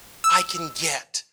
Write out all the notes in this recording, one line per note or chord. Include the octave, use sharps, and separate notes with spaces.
E6